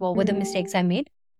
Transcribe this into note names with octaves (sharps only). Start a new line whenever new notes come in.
A3
G#3
G4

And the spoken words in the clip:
What were the mistakes I made?